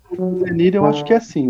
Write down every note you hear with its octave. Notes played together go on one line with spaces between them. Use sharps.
F#3
D3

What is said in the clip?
o De Niro eu acho que é assim.